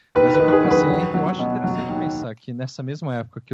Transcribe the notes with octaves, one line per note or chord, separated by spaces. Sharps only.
D#2 B4
B4
D#3
B4
G#4
F#3
B4
F#3
F#3
B2
F#3
D#2